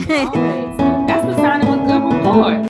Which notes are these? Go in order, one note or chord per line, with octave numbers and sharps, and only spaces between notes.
E3 B3
E2 C#4
E4
B2
D4
B3
D2 C#4
C#4
C#3 E3 B3
G3
A3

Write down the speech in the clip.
Always. That's the sign of a good rapport.